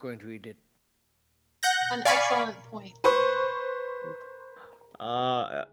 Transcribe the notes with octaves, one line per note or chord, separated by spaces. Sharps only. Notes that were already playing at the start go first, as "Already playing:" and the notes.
F#5 F#6 G6 A#6
D5 F5 G#5 B5 C#6
B4 C5 C#6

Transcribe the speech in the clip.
going to eat it? An excellent point. Uh,